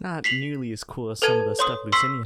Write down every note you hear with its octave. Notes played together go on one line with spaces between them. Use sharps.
B6 C7 F7 F#7
A4 B4 A5 G#6 D#7
C#5 C6 D#6
C6 C#6 E6 B6 C7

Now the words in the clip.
not nearly as cool as some of the stuff Lucinia